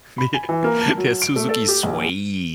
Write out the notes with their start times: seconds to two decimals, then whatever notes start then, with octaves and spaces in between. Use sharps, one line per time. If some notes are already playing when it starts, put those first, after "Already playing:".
0.18 B5
0.34 G#5
0.49 E3
0.64 A#3
0.81 A5
0.97 F#3
1.22 D7
1.36 A3
1.49 A4
1.68 G4
1.83 A#1